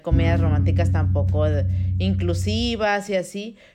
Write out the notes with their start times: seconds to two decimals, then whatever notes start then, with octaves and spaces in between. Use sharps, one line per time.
0.11 C2 F#2 C#4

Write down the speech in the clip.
comedias románticas tampoco de- inclusivas y así,